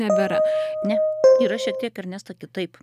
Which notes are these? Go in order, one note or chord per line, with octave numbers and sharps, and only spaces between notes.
D#5
C5